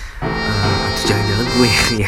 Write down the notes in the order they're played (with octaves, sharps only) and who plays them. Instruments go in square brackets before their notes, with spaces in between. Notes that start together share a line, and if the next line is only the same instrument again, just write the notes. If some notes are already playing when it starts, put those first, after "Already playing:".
[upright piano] D2 C3 E3 A3 [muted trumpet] A#4
[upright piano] D2 C3 E3 A3
F2 C3 F3 A#3
[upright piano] F2 C3 F3 A#3 [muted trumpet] C5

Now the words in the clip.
Uh, atau jangan-jangan gue yang,